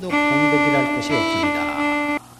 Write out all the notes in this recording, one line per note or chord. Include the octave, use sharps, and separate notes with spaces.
D4
E4
D4
D4